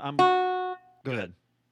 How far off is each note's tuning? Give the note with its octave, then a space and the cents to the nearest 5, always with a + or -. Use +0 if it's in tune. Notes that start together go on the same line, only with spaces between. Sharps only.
F#4 -15